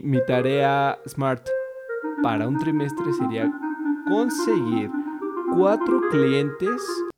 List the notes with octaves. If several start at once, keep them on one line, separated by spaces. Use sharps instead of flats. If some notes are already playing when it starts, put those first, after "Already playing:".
C5
G4
G#4
A#4
C5
A#4
D#4
D4
D4
D#4
D#4
F4
C4
D4
D#4
D4
D4
D4
D#4
F4
D#4
C4
D4
D#4
G4
F4
C4
D4
D#4
F4
G4
G#4
A#4
G#4
G4
F4